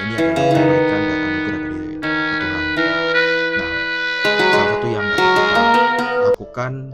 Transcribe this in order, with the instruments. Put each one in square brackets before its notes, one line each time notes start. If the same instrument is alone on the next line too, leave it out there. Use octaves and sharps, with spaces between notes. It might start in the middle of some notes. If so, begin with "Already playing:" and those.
Already playing: [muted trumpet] C#4
[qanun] E3
C#3
[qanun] D#3 E3 [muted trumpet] B3
[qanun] D#3 [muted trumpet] C#4
[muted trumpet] B4
[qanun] E3 [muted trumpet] A#4
[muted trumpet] B4
B4
[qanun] G#3
F#3
G#3
[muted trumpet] A#4
[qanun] F#3
G#3
A#3
B3
B3